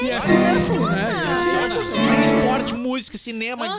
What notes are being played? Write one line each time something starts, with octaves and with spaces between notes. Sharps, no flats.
B2 D#3 G3 F4 D#5
F2 E3
F4
D3 A3 A#3 C#4 E4 A4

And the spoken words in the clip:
E é Claro que sim. cinéfilo, né? E é Funciona. cinéfilo. Tem esporte, música, cinema, Aham.